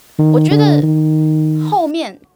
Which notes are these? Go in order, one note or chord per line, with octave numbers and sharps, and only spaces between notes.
D#3
D3
D#3